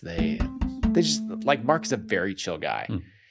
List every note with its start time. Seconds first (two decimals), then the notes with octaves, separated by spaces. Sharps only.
0.18 A3
0.40 C4
0.61 C4
0.83 A3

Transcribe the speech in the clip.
They, they just like Mark's a very chill guy, Hmm.